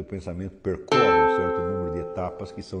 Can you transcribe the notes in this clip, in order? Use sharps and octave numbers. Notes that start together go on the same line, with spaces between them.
C4 A4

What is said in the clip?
o pensamento percorre um certo número de etapas que são